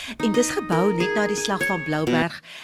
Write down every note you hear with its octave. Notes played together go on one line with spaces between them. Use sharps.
D#4
D#5
A#4
G#4
G#5
C#5
B2